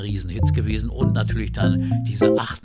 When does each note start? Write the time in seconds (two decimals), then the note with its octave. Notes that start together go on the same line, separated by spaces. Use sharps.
0.09 G1
0.39 F2 D3
0.70 A1
1.01 A2 E3 G3
1.30 A#1
1.60 A2 F3 C4
1.91 A#2
2.21 A3 E4 G4 C5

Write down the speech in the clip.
Riesenhits gewesen. Und natürlich dann diese acht